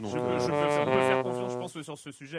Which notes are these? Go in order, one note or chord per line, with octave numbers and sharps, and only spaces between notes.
B2
D3
C3
B2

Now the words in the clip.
Donc, je peux, je euh, peux on peut faire confiance, je pense, sur ce sujet